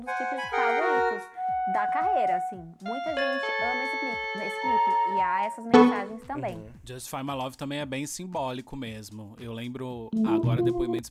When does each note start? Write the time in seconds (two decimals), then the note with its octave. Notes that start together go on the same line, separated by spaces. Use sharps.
0.07 C5 F#5 G#5
0.38 G#5 B5
0.52 G#4 A#4 F#5 G5
0.80 F#4 A#4
1.38 F#5
2.86 F5
3.17 C#5 A6
3.43 A4
4.62 A#5
5.74 B3 A4 C#6
10.13 A3
10.28 E4
10.43 B2
10.58 F4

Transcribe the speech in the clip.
dos clipes favoritos da carreira, assim. Muita gente ama esse clipe, esse clipe e há essas mensagens também. Justify My Love também é bem simbólico mesmo. Eu lembro, agora depoimentos